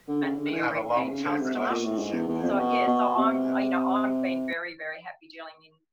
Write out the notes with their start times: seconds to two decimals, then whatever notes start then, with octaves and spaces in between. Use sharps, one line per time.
0.08 D3
0.23 C#3
0.36 D3
0.51 E3
0.66 D#3
0.96 C3
1.11 C#3
1.25 D3
1.40 C3
1.54 B2
1.70 A#2
1.84 A2
1.99 G#2
2.13 E2
2.28 E2
2.42 F2
2.51 C3
2.58 B2
2.87 B2
3.17 C3